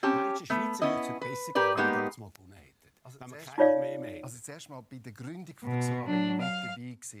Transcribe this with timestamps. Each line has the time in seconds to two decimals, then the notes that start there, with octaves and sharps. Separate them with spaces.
0.03 C4 C#4 G4 A5
0.50 A3 B3
0.82 B3 C#4 E4 D#5
1.21 B4
1.55 G4 A#4 B4 D5
1.77 G#3 A#3 B3 D#4 G4
3.58 D#4 F4 C#5 D5 F5
5.63 B2
6.07 F#3 D4
6.42 F5